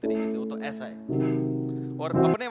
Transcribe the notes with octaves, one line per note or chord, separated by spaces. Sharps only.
A3 C#4 E4
C3 D#3 F#3 C4
E3 C4 F#4 C5